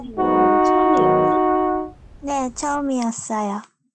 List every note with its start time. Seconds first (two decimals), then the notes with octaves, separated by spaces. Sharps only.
0.18 G#2 F#3 B3 D#4 F#4
0.98 G#2 D#3 F#3 B3